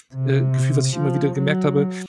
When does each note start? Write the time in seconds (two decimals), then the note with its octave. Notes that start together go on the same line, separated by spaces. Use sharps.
0.14 C3
0.96 F3
1.37 F#3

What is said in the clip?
äh, Gefühl, was ich immer wieder gemerkt habe,